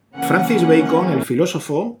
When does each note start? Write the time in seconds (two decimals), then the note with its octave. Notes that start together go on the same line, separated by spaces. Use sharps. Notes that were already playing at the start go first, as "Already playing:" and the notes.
0.16 C#3 E3 A#3 C#4 F#5
0.59 F#5